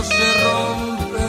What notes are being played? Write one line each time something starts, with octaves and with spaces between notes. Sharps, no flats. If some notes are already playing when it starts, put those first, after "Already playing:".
D#5